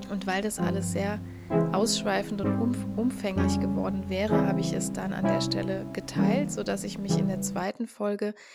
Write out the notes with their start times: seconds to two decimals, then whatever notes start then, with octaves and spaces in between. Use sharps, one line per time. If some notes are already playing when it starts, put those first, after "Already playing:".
Already playing: G3 C4
0.57 G2 F3 C4
1.50 C#3 E3 G#3 C4 E4
2.43 G#2 G3 C4
3.36 F2 C#3 G3 C#4
4.29 C#3 E3 G3 C4 E4
5.23 C3 G3 C#4 E4
6.16 C#3 E3 G3 A#3 C#4
7.09 C#3 E3 G3